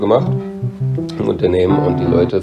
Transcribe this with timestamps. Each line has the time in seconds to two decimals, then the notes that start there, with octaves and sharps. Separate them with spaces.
0.20 F#3
0.26 C3 G3
0.62 B2
0.80 C3
0.97 E3
1.69 D3
1.88 C3
2.05 B2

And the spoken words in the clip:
gemacht im Unternehmen und die Leute